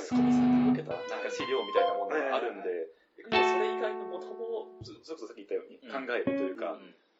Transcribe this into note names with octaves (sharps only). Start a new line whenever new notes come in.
D2 B3
B4
C6
B4 C5 F5
A3 F#4 A4 A5
C#4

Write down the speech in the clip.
マスコミさんに向けたなんか資料みたいなものがあるんで、逆に言うとそれ以外のものを、ずそれこそさっき言ったようにうん。考えるというか、うん。